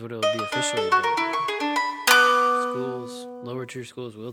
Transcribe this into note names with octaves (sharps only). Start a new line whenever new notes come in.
D#5
D#6
D4
A4
F#4
A#4
E4
C#6
G#4
D4
B5
B3 D6